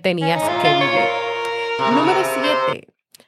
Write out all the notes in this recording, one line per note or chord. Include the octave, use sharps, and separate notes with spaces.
C#4
D#4
G#2
A#2 F4
F4
C#5
A#4
C3
C#3
C3
C5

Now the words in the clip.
tenías que vivir. Número siete,